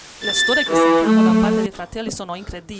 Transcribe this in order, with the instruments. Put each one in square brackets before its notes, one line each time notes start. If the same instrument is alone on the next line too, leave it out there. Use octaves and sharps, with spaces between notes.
[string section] A6
E3
F#3 A3